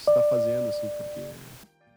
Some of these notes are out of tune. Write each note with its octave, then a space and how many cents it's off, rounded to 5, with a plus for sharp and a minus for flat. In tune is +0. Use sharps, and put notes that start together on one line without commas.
D5 +15